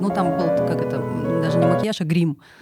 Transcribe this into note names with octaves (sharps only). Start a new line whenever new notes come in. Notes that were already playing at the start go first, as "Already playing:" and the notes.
Already playing: C#3 F3 G#3
C#5 F5
C#5 F5
B4 D5
B2 G#3
B4
A4
B4
A4 C#5
B2 G#3 B4 D5
C#5 F5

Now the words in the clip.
Ну, там был, как это, даже не макияж, а грим.